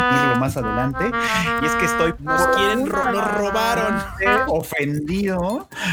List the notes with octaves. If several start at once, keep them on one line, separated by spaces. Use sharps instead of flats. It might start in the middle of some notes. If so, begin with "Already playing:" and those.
Already playing: B3
B3
C4
A#3
A3
A#3
A#3
C4
C#4
A#3
A3
G#3
G3
B3
C4